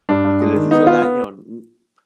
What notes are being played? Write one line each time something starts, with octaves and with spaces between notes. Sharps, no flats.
G2 D4
G2
G#3
D#3
B3 D#4
B3 F4
B3